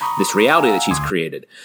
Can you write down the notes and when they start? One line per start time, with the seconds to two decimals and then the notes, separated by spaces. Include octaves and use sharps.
0.01 A#5 B5 C#6 D#6
0.57 D#5 F5 F#5 G#5 A#5 E6
0.91 D2 C6 D6 D#6 G#6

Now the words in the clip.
this reality that she's created.